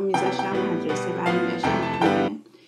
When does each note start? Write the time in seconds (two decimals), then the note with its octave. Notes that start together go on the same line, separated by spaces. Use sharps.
0.14 C3 E3 B3 G5
0.26 G5
0.39 G5
0.51 A2 G3 B3
0.89 B2 G3 B3
1.26 A2 F3 B3 F5
1.63 F2 C3 E3 A3 G5
1.83 A5
1.93 A5
2.01 G2 D3 G3 B3 G5